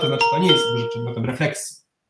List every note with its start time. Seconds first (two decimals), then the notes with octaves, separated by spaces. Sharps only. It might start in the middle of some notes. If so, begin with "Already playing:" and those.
Already playing: A#4
0.21 A#5
0.49 A#4